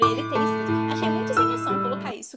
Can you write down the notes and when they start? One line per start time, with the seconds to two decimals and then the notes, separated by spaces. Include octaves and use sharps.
0.02 A2 D6
0.35 A3
0.68 A2
1.02 A3
1.37 A2 E6
1.70 G3